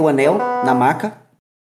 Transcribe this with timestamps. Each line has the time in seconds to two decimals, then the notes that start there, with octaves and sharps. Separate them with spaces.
0.24 C3
0.31 C#3
0.39 B3